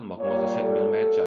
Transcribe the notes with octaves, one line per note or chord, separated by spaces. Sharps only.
A#2 G3 A#3 C#5
A4